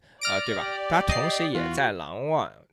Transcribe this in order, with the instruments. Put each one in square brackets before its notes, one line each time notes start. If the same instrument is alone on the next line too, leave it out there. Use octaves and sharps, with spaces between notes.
[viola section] D5 [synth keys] F6 A#6 D7
[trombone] G4
[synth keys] D#5 C7
[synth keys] E2 [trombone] F4 [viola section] F#4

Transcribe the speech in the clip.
啊、对吧？他同时也在篮网